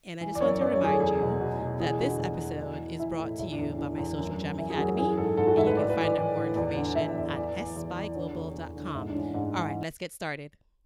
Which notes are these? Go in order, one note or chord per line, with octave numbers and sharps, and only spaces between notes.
E3
D5
F#2 C#5
F#2 D5
C#5
F#2 G#4
A4
E2 G#4
B2
B2
B2
E2 G#4
D3 F#4
E2
E2
E3
E3
E3 E4
A2
E2 E4
D4
E2
E4
E2 D4
E2
F#2
E3
E3 E4
G#4
F#2 F#4
E3 G#4
G#2 A4
G#2 A4
F#4
G#2 E4
B4
A2 D5
B4
E3
D5
E3 D5
A2
E2 D5
D3
E2 E5
E2
E3 D5
E3
E2
E3
D3 C#5
E2
E2
D3
G#2 E4
D4
E3 C#4
G#2 D4
E3